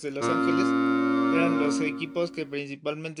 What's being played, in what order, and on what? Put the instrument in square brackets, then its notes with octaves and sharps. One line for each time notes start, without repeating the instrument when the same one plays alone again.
[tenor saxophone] A#2 [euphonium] C#4